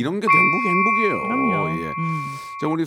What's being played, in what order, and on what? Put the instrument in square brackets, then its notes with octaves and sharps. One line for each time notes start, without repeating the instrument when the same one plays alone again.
[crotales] C#6 C7 D7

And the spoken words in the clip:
이런 게더 행복, 행복이에요. 그럼요. 예. 음. 자, 우리